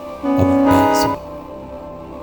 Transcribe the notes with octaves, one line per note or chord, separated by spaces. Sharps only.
B3 C#4
D#4 G#4 B4